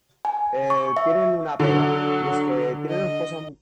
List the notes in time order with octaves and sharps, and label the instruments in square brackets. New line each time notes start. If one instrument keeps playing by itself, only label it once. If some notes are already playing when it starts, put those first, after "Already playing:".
[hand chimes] G#5
C#6
E5
[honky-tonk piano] D3 [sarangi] F#3
[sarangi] D#5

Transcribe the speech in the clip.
eh, tienen una pega. Y es que tienen unas cosas,